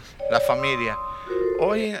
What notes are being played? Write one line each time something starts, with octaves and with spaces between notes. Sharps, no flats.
C#5 D5 G5
C6 D#6 E6
F4 F#4 A#4 C5
A4 C5